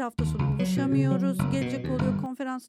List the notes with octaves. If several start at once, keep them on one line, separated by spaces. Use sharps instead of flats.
D#2
C#2
F#3
B2
C#3
F#3
F#1
B2
D#2
G1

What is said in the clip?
hafta sonu buluşamıyoruz gelecek oluyor konferans